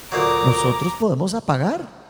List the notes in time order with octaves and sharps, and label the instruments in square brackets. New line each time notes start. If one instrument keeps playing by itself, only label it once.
[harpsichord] D2 A#2 F#3 [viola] A#5 D6